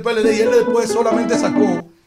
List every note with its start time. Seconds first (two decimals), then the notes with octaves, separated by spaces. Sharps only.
0.23 B2 C#4
0.46 B4
0.67 A3
0.89 G#4
1.11 E2 E4
1.33 D4
1.56 B2 G#3 D4